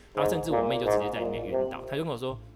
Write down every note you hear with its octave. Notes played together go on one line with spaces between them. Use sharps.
G#2
A#2
G#2
A#2
C3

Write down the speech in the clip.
然后甚至我妹就直接在里面晕倒，她就跟我说。